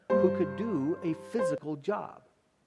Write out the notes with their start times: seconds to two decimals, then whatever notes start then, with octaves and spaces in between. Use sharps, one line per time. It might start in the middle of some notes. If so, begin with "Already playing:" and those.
0.10 G2 G3 C5
1.39 C5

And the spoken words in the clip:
who could do a physical job.